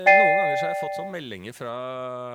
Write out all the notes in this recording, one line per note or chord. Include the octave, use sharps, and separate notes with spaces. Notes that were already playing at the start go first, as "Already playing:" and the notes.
D5 G5 A6 C7 D#7